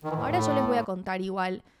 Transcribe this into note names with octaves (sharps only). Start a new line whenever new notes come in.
D#3
E3
A2
F2
A2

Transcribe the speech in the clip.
Ahora yo les voy a contar igual